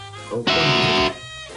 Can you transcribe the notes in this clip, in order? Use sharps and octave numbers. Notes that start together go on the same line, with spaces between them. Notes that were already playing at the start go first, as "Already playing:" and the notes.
F#4 E5